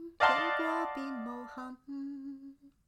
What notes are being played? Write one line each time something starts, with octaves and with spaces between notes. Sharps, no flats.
D5 D#5 F5 F#5 A5 C6